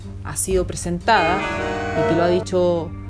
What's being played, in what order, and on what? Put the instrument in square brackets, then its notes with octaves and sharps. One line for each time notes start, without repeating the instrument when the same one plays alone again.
[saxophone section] D#3 D#4 G#4
F#3 D4 E4
A#2 D#3 F#4
[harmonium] A2 A#4 E5
A3